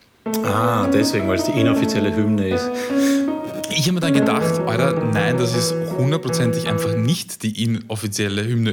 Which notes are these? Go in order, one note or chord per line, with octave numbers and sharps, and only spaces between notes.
A3
B3
B3
C#4
D#4
E4
D#4
C#4
A3
B3
C#4
D#4
C#4
G#3
A3
E3
F#3
E3
D#3
E3
F#3
E3
F#3
E3
E3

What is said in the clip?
Ah, deswegen, weil es die inoffizielle Hymne ist. Ich habe mir dann gedacht, Alter, nein, das ist hundertprozentig einfach nicht die inoffizielle Hymne